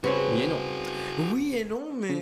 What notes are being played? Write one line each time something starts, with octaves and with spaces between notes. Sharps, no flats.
C#3 G3 C4 F#4 G#4 B4 C#5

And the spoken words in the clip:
Oui et non. Oui et non, mais Mm.